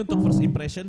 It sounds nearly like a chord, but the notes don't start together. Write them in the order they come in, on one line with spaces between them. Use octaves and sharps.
D#4 F#3 G3 A#2 C#3